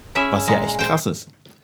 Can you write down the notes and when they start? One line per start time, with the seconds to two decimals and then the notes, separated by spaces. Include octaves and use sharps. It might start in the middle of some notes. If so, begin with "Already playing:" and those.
0.15 C#4 E4 G#4 E5
0.47 A#2 G#3
0.79 C5 G5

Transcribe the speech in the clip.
Was ja echt krass ist.